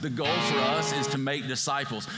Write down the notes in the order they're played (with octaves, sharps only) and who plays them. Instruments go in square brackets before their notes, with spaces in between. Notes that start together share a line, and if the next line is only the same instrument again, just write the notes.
[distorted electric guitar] A#2 [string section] C#3 G#3 C#4 G#4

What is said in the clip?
The goal for us is to make disciples.